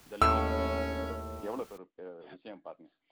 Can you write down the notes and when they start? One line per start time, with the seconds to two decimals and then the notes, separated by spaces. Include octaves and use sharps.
0.22 D#2 A2 C#4 E6